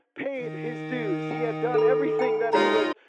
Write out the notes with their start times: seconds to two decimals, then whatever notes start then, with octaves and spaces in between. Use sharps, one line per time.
0.39 D#3
1.31 G5
1.74 A4 B5
2.19 G5 B5
2.53 G#3 D#4 F4 G4 C#5 A#5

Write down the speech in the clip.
paid his dues. He had done everything that he was,